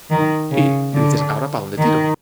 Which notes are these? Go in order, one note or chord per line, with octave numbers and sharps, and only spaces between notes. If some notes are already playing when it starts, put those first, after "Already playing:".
D#3
C#3
D3
D#3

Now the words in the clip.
y dices, ¿ahora para dónde tiro?